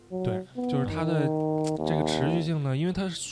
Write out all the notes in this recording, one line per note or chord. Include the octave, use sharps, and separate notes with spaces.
F#3
B3
D#3
D#2